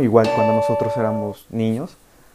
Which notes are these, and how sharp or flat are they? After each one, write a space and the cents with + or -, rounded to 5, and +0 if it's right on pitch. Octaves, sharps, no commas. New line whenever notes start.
D5 -30 A5 +0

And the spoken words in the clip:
Igual cuando nosotros éramos niños,